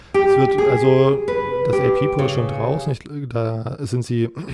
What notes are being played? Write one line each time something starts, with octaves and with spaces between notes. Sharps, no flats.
G4
G#4
B4
G4
C#3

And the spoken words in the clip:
Es wird, also das AP-Pool ist schon draußen, ich, da sind sie